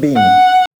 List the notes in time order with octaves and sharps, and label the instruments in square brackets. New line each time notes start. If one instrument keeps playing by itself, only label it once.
[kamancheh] F#5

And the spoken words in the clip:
being,